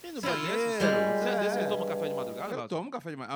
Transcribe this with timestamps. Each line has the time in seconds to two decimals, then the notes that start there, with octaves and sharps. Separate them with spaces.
0.23 E4 F4
0.80 A#2 G3 G#3 G4
1.54 G2